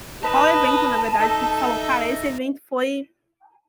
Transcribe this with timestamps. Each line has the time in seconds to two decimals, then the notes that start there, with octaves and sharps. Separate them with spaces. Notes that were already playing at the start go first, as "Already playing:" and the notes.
0.22 D#4 B4 D#5 A5
1.20 D#4 A4 E5